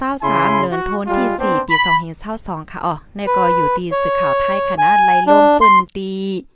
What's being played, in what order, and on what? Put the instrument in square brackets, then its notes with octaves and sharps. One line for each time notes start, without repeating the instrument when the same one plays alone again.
[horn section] C#3 E4 G#5 B5 C6
F#4
G3 G#3 F4
B3 C4 D4 C5
B5
[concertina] B4
C#5
G#5
D4
C6